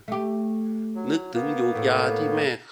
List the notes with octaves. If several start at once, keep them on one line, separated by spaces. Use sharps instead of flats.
A3 G4
F#3
A#3 B3
A2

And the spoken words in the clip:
นึกถึงยูกยาที่แม่